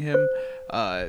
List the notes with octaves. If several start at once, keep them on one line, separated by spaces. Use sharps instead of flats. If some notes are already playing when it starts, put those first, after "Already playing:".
C5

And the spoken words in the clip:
him. Uh,